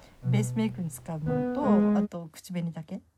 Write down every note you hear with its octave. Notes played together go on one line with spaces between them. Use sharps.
B2
B3
G#3